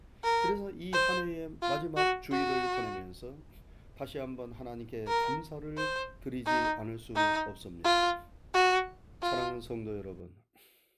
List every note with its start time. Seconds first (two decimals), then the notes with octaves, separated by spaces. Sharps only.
0.24 A#4
0.93 C5
1.62 F4
1.97 F#4
2.31 F#4
5.08 A#4
5.77 C5
6.46 D#4
7.16 D#4
7.84 F4
8.54 F#4
9.22 F4